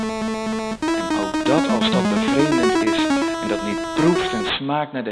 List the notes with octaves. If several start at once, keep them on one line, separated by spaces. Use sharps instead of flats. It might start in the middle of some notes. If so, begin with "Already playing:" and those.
Already playing: A3
D#4
E4
D#4
D#4
D#4
C#4
A3
A3
F#3
G#3
A3
C#4
D#4
E4
F#4
E4
E4
D#4
C#4
E4
D#4
E4
F#4